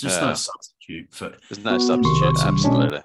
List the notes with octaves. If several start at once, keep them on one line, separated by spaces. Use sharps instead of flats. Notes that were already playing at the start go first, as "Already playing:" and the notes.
B3 F#4
B1 C3 D#3 C6 C#6
B2 G#3 C#4 D4 C#5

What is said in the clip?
just Yeah. no substitute for There's no substitute. Absolutely.